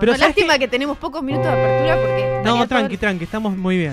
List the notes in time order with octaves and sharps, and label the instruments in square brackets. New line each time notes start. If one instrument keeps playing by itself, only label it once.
[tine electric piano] B2 [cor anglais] G4 [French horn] C5